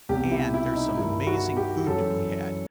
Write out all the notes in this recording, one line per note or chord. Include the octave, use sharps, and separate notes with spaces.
C2 B2 G4
E4
E4
D#4
G2 D#3 E4
F#4
G4
F#2 E3 A4